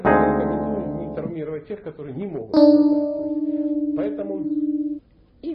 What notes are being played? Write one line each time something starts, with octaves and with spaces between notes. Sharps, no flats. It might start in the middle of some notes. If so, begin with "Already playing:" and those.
D2 G#3 C4 D#4 G#4
D4 D#4